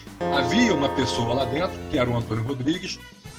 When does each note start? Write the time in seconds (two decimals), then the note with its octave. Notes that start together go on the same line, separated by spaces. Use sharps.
0.21 F2 G#2 F3 D#4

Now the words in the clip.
havia uma pessoa lá dentro, que era o Antônio Rodrigues,